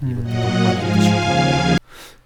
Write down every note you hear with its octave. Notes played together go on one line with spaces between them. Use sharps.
A#2 F#3 D#5 F#5
G#2 F3 G#3 F5 G#5
D#2 C#3 F3